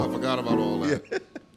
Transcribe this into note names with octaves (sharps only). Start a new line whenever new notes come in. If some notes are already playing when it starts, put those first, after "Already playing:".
Already playing: F#3 C4 D#4 A4
E3 B3 F#4 A4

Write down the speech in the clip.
I- I forgot about all that.